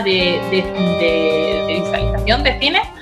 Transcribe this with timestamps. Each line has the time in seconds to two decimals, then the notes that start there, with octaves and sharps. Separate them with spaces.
0.18 G3 C#4 C5
0.74 D#5 D6
2.01 A1